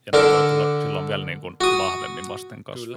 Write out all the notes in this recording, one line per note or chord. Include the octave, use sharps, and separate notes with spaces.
D3 D4 A4 A#4
F#4 D#6